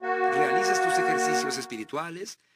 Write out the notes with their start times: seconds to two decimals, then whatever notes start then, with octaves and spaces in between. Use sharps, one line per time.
0.02 A#3 F#4